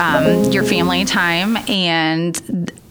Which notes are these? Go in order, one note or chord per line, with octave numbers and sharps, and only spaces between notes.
F2
D#5
G#3 C5
C3
G#3
F2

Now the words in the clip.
um, your family time and